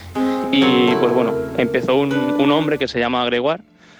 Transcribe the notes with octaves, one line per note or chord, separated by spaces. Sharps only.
G#3 C4
C#3 F#3 C4 A#4
A3 E4
D4 B4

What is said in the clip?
Y pues bueno, empezó un, un hombre que se llama Gregoire